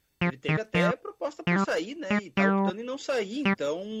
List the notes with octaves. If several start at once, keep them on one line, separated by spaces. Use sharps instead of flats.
F3
D#3
F3
F3
G3
G#3
G3
G3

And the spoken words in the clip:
ele teve até proposta para sair, né? E tá optando em não sair, então.